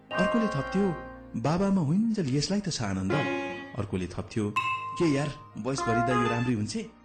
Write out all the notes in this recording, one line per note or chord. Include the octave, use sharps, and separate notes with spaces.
C4 C#4 D#5 G5 C6 D6 G6 F7
C#4 F4
C6 E7
F4
G#4
A5